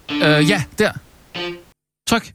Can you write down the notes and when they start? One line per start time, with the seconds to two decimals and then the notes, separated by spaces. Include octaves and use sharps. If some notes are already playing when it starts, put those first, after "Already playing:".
0.10 D3
1.36 F3